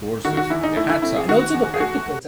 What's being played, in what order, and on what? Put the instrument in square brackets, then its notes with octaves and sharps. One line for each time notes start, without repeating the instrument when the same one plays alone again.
[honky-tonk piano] D#3 F#4
F#4
E2 E4
D#4
A3 E4
E4
C4 E4
G#4
D#3 F#4
E2
G#4
A3 F#4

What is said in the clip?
courses yeah hats off And also the practicals.